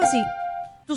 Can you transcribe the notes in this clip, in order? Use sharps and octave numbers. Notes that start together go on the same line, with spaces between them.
F5 G5